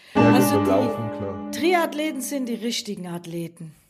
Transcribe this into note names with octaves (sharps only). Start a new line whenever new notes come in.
G#3 D4 A5 E7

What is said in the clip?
Ja, ja gut, also beim Laufen, klar. Triathleten sind die richtigen Athleten.